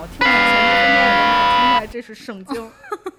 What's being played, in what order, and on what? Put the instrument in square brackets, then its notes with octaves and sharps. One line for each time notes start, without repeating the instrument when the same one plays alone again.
[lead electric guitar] B4 F5